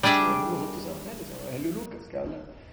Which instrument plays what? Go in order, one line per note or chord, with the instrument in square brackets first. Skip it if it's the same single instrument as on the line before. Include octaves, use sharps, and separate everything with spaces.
[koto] G3 D4 G#4 D5 E5 G5